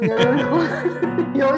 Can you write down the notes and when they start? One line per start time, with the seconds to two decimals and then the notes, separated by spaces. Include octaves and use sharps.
0.11 C#5
0.17 D3 F#3 B3 A#4 C5
0.39 B4 C#5
1.03 A#2 F#3 B3